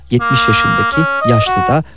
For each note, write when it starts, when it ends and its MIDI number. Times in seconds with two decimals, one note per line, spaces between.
0.21 0.89 58
0.92 1.19 61
1.21 1.42 75
1.46 1.69 66